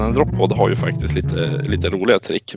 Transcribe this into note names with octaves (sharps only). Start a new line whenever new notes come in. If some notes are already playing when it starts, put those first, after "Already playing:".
Already playing: C2
A#2 G3
F3
A#2 F#3
D3
A#2 D#3
C#3 E3
D#2
D3
C#3
E3
D#3
C#3
F2